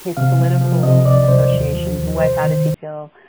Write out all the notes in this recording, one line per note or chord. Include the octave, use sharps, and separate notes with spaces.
C3 F5
F3
F3
C3 D#5
C2 D5
C2 C5
D#2
F3
D#2
C2 C5
D#3